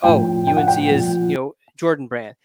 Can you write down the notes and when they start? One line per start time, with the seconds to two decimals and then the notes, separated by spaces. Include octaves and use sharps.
0.04 A2 F3 G5
0.47 G5
0.57 F#5
0.68 G5
0.91 A#2 F3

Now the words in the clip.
Oh, UNC is, you know, Jordan brand.